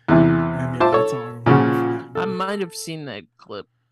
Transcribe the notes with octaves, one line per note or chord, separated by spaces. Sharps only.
E2 C3 E3
F4 C5 E5 A5 D6
A4 C#5
A#2 C#3 F3 F#4
A4